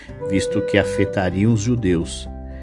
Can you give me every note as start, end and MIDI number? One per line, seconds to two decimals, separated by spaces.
0.22 1.36 71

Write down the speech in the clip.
visto que afetariam os judeus.